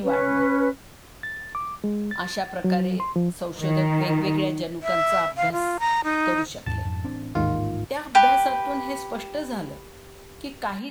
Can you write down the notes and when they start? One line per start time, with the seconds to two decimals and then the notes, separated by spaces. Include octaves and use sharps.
0.03 C#4 B4
1.23 A6
1.55 D6
1.84 G#3
2.11 A6
2.64 F#3
3.00 C6
3.16 F3
3.58 D#3
4.83 E5
5.37 F5
5.52 F4
5.80 A#5
6.04 D#4
6.66 D#2 G#2 A5
6.85 F2 G#2
7.04 A1 C4 D4
7.35 A1 D#2 G#2 D#3 G#3 F4
8.15 G4 B4